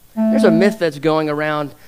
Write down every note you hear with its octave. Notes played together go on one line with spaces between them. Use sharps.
A3